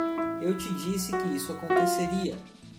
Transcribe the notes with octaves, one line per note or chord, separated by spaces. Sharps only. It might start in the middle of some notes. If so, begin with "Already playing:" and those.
Already playing: E4
E4
F#4
F#4
F4